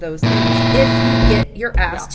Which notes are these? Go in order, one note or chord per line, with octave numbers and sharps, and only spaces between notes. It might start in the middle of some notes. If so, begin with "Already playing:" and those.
A#2 E4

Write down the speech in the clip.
those things if you get your ass Yeah.